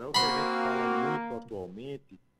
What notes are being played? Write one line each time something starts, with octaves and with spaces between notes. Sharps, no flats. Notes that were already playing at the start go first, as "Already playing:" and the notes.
A#3 C4 F#4 B5 C6